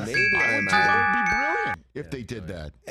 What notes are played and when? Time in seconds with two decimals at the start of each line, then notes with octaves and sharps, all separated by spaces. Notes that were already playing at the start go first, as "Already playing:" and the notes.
0.14 G#6 C#7 D7 E7
0.40 B6 C#7
0.73 G#5 D#6 F#6 G#6 A6
0.89 D6
1.26 G6 C#7